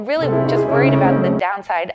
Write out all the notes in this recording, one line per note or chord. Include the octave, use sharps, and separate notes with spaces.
C3 A4
E4 G#4
D#4 F#4
E4 G#4
C#3 C#4 E4
C4 D#4
A3 C#4
C4 D#4
F#3 A3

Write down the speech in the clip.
really just worried about the downside,